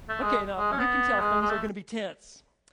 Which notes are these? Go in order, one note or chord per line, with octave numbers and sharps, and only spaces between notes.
A3
G#3
G#3
C#4
B3
G#3
G#3
A3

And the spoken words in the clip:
okay, now you can tell things are going to be tense.